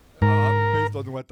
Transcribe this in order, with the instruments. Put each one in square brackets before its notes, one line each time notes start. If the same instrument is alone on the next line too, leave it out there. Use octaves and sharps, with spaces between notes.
[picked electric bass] G#2 [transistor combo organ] A#4